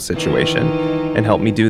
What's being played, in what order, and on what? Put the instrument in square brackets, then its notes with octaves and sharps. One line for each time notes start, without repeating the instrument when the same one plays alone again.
[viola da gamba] D#3 E3 D#4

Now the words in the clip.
situation and help me do